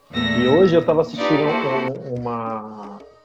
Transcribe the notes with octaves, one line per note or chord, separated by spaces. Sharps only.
E2 A#2 A3 B3 E6 A#6
A#3
D4 D#4 F4 G4 B4 D5
A#3 E4 F#4 G4 A4 C5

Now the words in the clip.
E hoje eu estava assistindo um, uma,